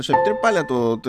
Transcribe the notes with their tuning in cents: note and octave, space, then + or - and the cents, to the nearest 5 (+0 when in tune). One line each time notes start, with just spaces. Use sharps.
C5 -15 A5 +0